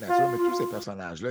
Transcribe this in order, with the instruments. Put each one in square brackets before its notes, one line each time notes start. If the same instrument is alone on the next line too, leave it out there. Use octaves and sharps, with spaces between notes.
[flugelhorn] F4
[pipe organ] F4